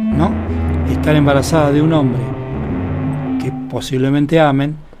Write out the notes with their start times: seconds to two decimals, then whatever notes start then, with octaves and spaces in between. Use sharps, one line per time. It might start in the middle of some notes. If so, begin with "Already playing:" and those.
Already playing: A3
0.11 E2
0.30 E2
0.48 E2 B3
0.67 D3
0.85 D3 C4
1.04 E2
1.22 C3 D4
1.40 C3
1.60 C3
1.78 C3
1.96 C3
2.14 C3
2.33 C3
2.52 D2
2.69 F#2 C4
2.88 D3
3.07 D3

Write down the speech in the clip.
¿no? Estar embarazada de un hombre que posiblemente amen,